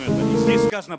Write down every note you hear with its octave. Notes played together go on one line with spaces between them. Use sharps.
E2 C#3 E3 G#3
A3
A#3
A#3